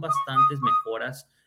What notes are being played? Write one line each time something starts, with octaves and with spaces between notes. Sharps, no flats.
D#6
C#6
D#6
C#6
D#6